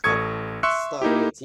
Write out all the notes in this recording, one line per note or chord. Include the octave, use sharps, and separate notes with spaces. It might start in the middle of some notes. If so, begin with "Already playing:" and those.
A1 A4 C#6 D#6 G#6 C#7
E5 C6 C#6 E6 F#6 C#7
A#3 D#4 E4 G4